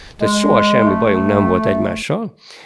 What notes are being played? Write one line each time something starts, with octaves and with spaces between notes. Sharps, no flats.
G#3
A3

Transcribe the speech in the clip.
Tehát soha semmi bajunk nem volt egymással,